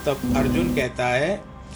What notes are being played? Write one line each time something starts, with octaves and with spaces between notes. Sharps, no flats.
G#1 D2 B3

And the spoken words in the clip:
तब अर्जुन कहता है